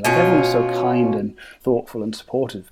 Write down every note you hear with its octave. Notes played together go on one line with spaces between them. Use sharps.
B2 C#4 F4 F#4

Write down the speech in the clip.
Like everyone was so kind and thoughtful and supportive.